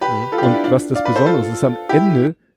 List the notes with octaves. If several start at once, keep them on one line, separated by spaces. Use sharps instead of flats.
G4 B4
F4 A4
G4
D4 F4
E4
D4 F4
D5 F5
B4 D5
A4 C5
F4 A4
E4 G4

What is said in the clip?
Mhm. Und was das Besondere ist, ist am Ende